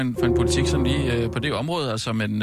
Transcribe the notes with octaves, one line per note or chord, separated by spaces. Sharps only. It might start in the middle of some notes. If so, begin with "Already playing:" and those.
F1 D#2 F4 F#4 C5